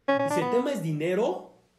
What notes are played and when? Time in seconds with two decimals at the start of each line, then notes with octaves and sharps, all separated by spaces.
0.08 C#4
0.19 C#4
0.30 D4
0.41 B3